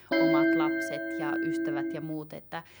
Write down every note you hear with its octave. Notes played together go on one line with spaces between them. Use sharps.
C#4 E4 G6 C7